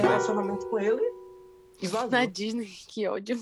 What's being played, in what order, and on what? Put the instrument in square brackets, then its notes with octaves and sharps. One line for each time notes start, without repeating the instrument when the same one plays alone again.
[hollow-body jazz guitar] F#4 G4 A#4 B4